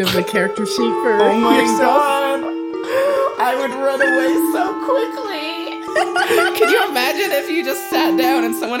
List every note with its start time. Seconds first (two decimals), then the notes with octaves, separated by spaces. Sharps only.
0.14 G#4 A4
0.35 G#4
0.57 G4
0.78 F4 A4
1.43 E4
2.08 A#4
2.41 A#4
2.73 F#4 A#4
3.06 A#4
3.16 G#4
3.38 G#4 B4
3.71 A#4
4.03 E4 A4
4.28 E4
4.35 D#4
4.67 E4
5.88 F#4
5.97 F4 G#4
6.30 F4
7.27 G4
7.92 E4
8.23 E4